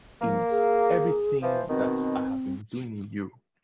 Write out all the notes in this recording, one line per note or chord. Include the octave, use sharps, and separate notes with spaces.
F3 A#3
G#4
E3 F3 C5
B2 D#3 C4